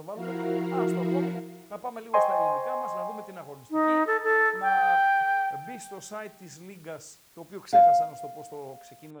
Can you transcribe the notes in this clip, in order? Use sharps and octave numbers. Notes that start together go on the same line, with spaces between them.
F3 E4 F#4 A#4 F5
C5 D#5 G5 G#5 C6 C#6
D#4
A4
A4
G5
F5